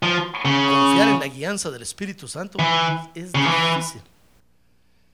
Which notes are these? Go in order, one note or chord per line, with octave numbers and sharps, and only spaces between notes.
F3
C#3
E3
C#3
E3